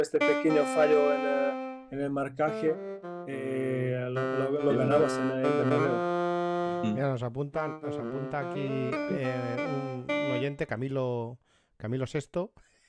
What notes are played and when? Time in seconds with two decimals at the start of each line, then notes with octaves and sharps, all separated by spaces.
0.21 D4
0.50 C4
2.47 A3
2.68 F3
2.75 G3
3.04 F3
3.32 A#2
4.16 C3
4.58 D3
4.90 D3
5.01 C3
5.44 D3
5.63 C3
5.70 D3
5.78 D#3
5.86 F3
7.55 D#3
7.83 D3
8.01 A#2
8.11 C3
8.40 F3
8.55 G3
8.69 A3
8.92 D#4
8.96 D4
9.24 C4
9.57 D4
9.66 C4
10.09 D4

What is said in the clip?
este pequeño fallo en, eh, en el marcaje, eh, lo, lo- lo ganamos en, en Bernabéu. Mira, nos apuntan, nos apunta aquí eh, un, un oyente, Camilo, Camilo Sexto.